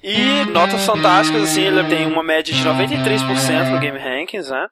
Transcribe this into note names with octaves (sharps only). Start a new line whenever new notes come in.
G#3
G3
D#3
C3
C3